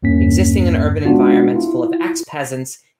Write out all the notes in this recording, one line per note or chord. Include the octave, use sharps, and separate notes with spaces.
E2 G2 A#3 C#4 B6
G#3 B3 C#4 D4 F4 F#4
E4 F4